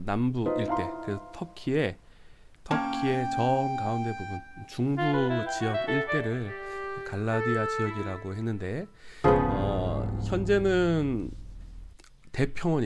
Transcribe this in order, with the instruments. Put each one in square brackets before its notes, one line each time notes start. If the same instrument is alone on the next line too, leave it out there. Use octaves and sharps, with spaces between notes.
[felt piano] D#4 F4 B4 C5 D#5
E4 F5 A#5 C6
[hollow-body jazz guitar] A#3 C#4 A5 [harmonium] G5
[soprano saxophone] F4
B4
E4
G5
F#4
E5
A4
D5
[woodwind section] G4
A4
E4
[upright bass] E1 [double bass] C2 G#2 [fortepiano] C#3 G#4 C5 [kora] F3 B3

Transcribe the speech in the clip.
남부 일대, 그래서 터키의 터키의 정 가운데 부분, 중부 지역 일대를 갈라디아 지역이라고 했는데, 어, 현재는 대평원이